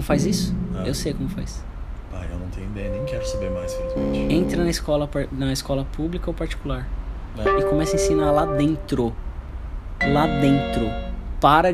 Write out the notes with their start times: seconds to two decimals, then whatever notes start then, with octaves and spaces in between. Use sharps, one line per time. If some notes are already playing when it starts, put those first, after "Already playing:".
0.09 B2 F3 F#3 G#3
2.82 C5
3.96 C#2
7.46 G4 D5
10.01 F#3 A#3 C#5 F5 B6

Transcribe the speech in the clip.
faz isso? Ah. Eu sei como faz. Ah, eu não tenho ideia, nem quero saber mais, felizmente. Entra na escola, na escola pública ou particular Né? e começa a ensinar lá dentro. Lá dentro. Para